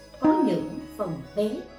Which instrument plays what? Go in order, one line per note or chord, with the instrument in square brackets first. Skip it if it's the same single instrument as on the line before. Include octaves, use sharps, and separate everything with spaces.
[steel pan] D#4